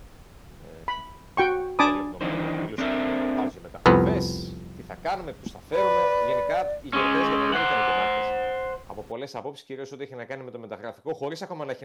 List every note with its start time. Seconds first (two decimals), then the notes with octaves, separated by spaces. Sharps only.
0.88 B5
1.37 F#4 G5 C#6
1.79 D4 G#5 A5 B5 D6 D#6
2.21 D#3 E3 D4 D#4 C5
2.78 C4 D4 A4 A#4 C5 E5
3.86 C2 F2 B3 B4
5.74 B4 D5
6.93 G#3 C#4
7.54 C5 F#5